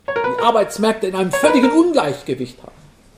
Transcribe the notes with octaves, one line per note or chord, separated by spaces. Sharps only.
C#5
A#4
B4
A#4
C#5
A#4
B4
A#4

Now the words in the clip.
die Arbeitsmärkte in einem völligen Ungleichgewicht haben,